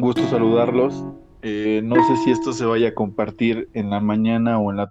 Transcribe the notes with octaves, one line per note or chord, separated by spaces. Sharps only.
C#3 F#3 E4
E4 A#5